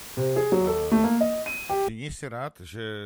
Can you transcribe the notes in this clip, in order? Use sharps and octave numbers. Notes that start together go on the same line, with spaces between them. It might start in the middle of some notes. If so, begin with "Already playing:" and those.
C3
G#4
F#3
A4
A3
A#3
D#5
D#7
G4